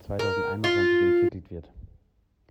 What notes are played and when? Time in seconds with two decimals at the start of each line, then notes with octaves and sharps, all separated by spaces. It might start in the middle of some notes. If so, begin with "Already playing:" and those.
0.19 A#4
0.64 F4